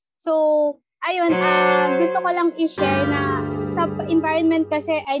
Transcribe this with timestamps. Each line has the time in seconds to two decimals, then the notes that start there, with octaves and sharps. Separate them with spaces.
1.29 F#3 C5
2.78 D2 G2 G3 F4 G4 G#4